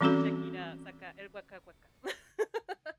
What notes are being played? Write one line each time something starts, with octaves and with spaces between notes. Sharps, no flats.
E3 G3 C4 C#4 F#4 A4